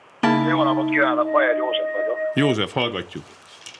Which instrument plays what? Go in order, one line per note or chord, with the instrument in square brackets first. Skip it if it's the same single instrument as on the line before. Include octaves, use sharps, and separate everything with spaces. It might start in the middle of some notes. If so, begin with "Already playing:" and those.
[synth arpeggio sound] C#3 A#3 [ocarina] D#4 [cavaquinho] E4 A5
[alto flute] D#5